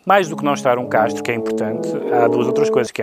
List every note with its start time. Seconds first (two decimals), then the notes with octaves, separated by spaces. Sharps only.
0.23 C#3 G#3
0.78 G#2 D3
1.32 A2 A3
1.68 E3 F3 G#3 A3 B3
2.00 A3 C4 D4 F#4 G#4 A#4
2.40 A3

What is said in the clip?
Mais do que não estar um Castro, que é importante, há duas outras coisas, que